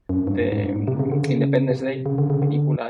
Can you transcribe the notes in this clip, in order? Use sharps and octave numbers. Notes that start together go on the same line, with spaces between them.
F#2
G2
G2
G#2
G2
G#2
C3
C#3
D3
C#3
C3
C#3
D3
C#3
D3